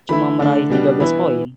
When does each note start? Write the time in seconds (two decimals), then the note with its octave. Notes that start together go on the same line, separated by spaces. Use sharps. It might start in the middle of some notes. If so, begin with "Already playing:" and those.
0.09 E3 A3 E4 B5
0.40 D3 A3 D4
0.70 B2 G3 B3 D4
1.00 E3 B3 E4 B5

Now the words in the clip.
cuma meraih 13 poin